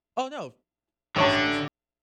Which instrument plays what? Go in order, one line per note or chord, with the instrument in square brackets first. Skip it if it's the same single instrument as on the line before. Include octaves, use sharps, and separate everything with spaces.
[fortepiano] A1 C#5 A5 [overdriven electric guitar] D3